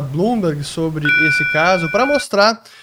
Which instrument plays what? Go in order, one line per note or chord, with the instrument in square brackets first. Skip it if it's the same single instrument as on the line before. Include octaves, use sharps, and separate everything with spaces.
[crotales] F#6 D7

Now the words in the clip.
Bloomberg sobre esse caso para mostrar